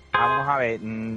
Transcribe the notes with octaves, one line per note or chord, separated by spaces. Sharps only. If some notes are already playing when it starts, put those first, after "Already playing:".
G#4 C5